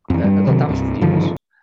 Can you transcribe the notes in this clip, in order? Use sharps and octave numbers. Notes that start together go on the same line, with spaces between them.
F2 E3
G2 G3
C3 D#3 F#3
C2 G2
G2 D3 D#3 F3